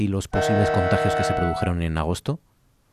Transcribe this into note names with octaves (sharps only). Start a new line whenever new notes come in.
D#3 E5 F#5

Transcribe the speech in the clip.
y los posibles contagios que se produjeron en agosto.